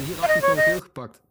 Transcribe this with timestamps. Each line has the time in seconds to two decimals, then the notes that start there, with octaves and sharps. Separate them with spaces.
0.23 F5
0.28 D#5
0.42 C#5
0.57 D#5